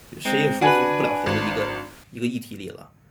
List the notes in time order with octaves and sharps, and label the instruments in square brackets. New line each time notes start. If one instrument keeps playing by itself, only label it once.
[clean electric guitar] G#3 C4 D#4
[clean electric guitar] D4 B4 [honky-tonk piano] F#4 G#5
[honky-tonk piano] G#1